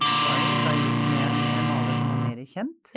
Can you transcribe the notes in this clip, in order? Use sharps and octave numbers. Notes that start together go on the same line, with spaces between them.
A#2 D3